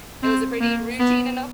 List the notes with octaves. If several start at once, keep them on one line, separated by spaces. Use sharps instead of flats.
C4
A#3
B3